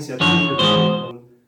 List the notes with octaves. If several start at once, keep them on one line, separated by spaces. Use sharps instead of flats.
F#2 D3 F3 C#5
G#2 E3 G#3 C5